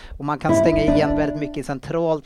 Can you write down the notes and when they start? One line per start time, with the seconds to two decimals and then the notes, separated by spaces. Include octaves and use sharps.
0.49 E4
0.88 D4